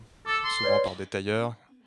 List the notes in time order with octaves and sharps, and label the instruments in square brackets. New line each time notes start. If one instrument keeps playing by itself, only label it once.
[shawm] A4 [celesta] D6 E6 A6
[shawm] C6
[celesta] B4 C#5 D5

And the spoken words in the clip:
souvent par des tailleurs